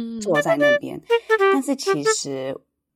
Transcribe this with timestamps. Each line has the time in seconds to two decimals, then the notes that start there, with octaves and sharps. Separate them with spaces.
0.35 D5
0.48 E5
0.60 D5
1.10 A#4
1.30 A4
1.39 G4
1.86 G4
2.05 A4